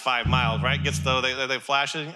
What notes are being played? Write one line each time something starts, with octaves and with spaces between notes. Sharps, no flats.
F2 D3 D#3 G3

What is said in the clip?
five miles, right, gets though they, they flashing.